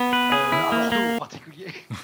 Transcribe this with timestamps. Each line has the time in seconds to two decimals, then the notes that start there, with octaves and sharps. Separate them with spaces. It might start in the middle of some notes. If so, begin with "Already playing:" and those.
Already playing: B3
0.13 B4
0.32 G#4
0.52 E4
0.72 A#3
0.92 A#3